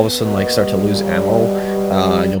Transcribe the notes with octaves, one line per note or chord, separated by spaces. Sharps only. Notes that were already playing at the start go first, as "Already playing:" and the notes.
Already playing: B3
B2 A#3
G3
A#2
C#3
D3
B2
G3
G3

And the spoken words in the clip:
of a sudden like start to lose ammo, uh, and you'll